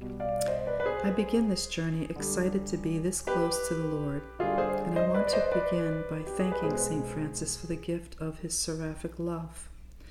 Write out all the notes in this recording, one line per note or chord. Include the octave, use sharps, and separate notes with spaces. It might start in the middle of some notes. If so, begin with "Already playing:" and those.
Already playing: B2 G3
D5 F5
D5
C5 D#5
B4 D5
B4
G#4 C5
G#4 C5
D3 G3
G4 B4
D3 G3 F4 G#4
G#4 C5
C5 D#5
B4 D5
D5
C5 D#5
B4 D5
G4
G#4
B4
B2 G#3 G#4 C5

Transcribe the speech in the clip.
I begin this journey excited to be this close to the Lord, and I want to begin by thanking St. Francis for the gift of his seraphic love,